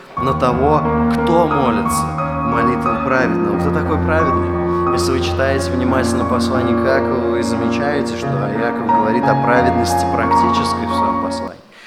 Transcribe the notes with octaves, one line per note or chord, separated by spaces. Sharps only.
D#2 C#6
D#2
A#3
A#3
A#3 D#6
D#2 C#6
C#4 D#6
A#3 C#6
C#4 D#6
F3
F2
F2
F2 C#6
F2
F2 D#6
F2
C#4
A#2
A#2 C#6
A#2
A#3
C#4
A#2
A#3
C#3
A#3
C#4 A#5
C#3 G#5
F2 F5
C#4 G#5
A#3 C#6
A#5
C#6
A#3 C#6
C#4 C#6
A#5
C#6
C#4